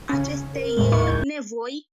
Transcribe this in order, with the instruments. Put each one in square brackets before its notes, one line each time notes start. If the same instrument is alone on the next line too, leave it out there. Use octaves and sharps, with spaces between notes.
[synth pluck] C#3 C#4
[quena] A#4
[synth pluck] D#2 A2 G#3
D#4 E4 C#6
C#2 G6 G#6